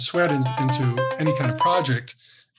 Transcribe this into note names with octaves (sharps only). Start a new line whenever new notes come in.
E5
C#4
A3
D4
D4
G4
C5
C4
C5
D#4
B5
A#4